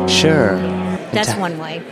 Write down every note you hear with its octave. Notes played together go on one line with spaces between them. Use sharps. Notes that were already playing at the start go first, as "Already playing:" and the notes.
Already playing: F#2 F#3 C4